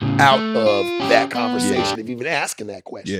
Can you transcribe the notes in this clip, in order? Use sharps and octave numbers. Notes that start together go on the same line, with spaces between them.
A2 C#3
A3
F4
C#4 G4
B3
D4 G4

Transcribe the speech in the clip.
out of that conversation of even asking that question.